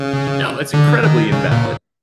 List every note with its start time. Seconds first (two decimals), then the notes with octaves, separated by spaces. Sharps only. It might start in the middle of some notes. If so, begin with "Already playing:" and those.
Already playing: C#3
0.74 D3
1.03 D#3
1.32 C#3
1.52 A#2